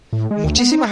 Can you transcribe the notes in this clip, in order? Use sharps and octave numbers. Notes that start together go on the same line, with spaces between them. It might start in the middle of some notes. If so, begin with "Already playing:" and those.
A2
G#3
D2
B3
D#4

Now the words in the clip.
muchísimas